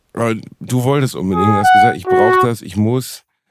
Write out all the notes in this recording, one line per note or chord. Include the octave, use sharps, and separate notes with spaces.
G#4
F#5
F#4